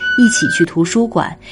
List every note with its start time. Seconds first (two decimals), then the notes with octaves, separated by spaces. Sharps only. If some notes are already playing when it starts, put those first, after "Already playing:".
Already playing: F#6
0.40 G6